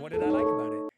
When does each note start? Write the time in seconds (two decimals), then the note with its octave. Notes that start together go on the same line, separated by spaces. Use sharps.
0.13 A4
0.22 D#4
0.30 C#5
0.38 A4